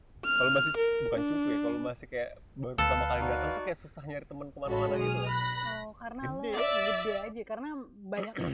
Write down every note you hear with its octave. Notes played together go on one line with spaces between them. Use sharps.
F6
A#4
D4
D2 A4 B4 F5
D#4 F#4 D5
A1 G#3 F#4 A4 C#5 B5
B1 G#4 D#6 F6
B5 F#6 A#6
D5 E5